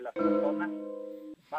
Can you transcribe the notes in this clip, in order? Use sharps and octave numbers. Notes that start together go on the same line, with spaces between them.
G#3 D#4 E4 B4 C5